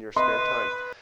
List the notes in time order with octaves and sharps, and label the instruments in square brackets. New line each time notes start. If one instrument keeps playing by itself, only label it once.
[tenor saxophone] B4 [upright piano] D#5 C6